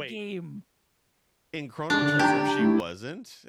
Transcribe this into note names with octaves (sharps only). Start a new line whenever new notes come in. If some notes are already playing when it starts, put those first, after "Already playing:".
D4
D3
G4 A5 A#5
A3 E4